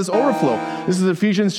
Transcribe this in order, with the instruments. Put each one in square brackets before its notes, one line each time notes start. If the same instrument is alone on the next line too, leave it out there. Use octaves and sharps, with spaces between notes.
[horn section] E3 A#3 [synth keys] D#4 [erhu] G5